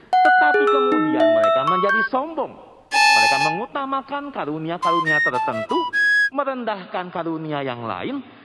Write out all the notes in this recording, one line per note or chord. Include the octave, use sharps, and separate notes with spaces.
F#5
F#6
G#4
E6
D#4
E5
E6
C#6
G6
G#5 A5
C6
A#6
A5
E5
B5
G#6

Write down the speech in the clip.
tetapi kemudian mereka menjadi sombong. Mereka mengutamakan karunia-karunia tertentu, merendahkan karunia yang lain,